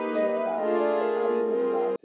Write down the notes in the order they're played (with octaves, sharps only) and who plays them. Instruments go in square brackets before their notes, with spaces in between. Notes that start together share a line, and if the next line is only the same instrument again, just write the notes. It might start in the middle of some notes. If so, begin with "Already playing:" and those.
Already playing: [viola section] A#3 D#4 G4 B4
[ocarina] D#5
E5
[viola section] A3 D4 F4 G#4 [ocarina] D#5
[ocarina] D5
A#4
[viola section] G3 C4 F4 G#4